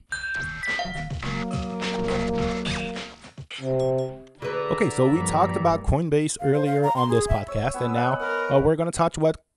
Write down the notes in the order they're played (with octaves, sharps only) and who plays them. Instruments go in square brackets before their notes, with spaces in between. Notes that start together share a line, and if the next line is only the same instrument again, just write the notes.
[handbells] G6
B6
F5
[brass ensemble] F#3 A#3
[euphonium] C3
[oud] D3 B4 [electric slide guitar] F#4 G#4 [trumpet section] D5 E5 A#5
[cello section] G2 A#2 [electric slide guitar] F3
[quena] F5
C5
F5
A#5
C6
G#4
E5
[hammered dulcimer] C#5 [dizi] E6
[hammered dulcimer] B3 B4 G#5
D#5 F#5
[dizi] A#4 [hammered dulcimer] F#5 B5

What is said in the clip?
Okay, so we talked about Coinbase earlier on this podcast, and now uh, we're going to touch what